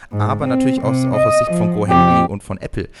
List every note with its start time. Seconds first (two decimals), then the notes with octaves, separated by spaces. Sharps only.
0.12 G#2
0.44 C4
0.82 C3
1.16 D#5
1.51 F3
1.88 F2 G4